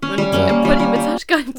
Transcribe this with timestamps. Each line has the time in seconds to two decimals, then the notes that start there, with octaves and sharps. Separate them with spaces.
0.02 C#4
0.18 G3
0.33 C#4
0.49 A#3
0.65 G3
0.80 G3
0.96 G3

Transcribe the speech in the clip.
Und Ja. äh, Polly mit Saschka